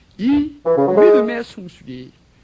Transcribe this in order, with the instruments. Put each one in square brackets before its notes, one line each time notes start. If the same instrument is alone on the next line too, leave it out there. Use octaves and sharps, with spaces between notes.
[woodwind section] E3
C#3
F#3
G#3